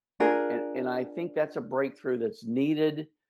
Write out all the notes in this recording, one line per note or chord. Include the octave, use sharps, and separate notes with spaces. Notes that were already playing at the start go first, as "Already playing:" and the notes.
D4 F4 G#4 A#4